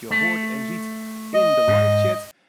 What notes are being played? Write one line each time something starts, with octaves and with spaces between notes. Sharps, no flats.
A3
D#5
G#2